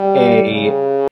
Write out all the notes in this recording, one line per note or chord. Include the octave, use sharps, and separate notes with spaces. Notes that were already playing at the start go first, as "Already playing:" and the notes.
Already playing: G3
C#3